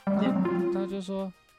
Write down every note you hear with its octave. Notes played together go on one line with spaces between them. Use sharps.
G3
G#3
C4
F#3
F4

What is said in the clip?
他他就说，